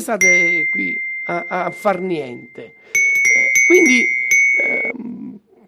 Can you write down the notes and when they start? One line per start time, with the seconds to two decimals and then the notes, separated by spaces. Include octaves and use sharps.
0.21 C7
2.95 C#7
3.15 C#7
3.25 C7
3.55 C#7
3.74 C#7
3.86 C7
4.31 C#7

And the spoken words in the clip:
state qui a, a far niente? Eh, quindi eh,